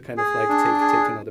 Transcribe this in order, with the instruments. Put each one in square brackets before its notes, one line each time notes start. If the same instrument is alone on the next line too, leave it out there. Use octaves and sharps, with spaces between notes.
[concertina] G#4
D4
G#4